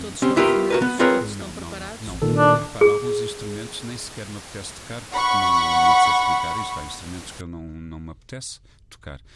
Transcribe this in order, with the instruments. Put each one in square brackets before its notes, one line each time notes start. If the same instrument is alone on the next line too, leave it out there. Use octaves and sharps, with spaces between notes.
[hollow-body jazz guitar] C4 C#4 G4
B3 E4 F4 G4 G#4 A#4
F#4 A#4 B4
B3
C4 F4 G#4 A#4 B4 C#5
[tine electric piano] A1
A#2 D#3 A4
[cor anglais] D4
[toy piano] G#4
[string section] F#5 B5 C#6